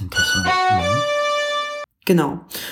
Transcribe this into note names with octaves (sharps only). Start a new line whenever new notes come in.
F#6
F#4
D5